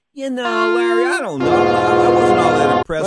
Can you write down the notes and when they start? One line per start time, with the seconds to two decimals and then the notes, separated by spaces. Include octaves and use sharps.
0.45 F4
1.40 E2 G#2 B2 F4